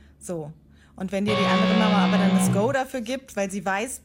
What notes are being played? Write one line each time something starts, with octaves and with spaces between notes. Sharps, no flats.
B1 C#5